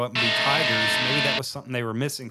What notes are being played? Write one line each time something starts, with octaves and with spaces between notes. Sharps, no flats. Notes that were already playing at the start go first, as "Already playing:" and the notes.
A3 D#4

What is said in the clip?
up and be tigers. Maybe that was something they were missing.